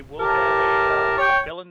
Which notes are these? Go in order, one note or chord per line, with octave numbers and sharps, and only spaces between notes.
A2 G4 A#4 A5
C#5 G5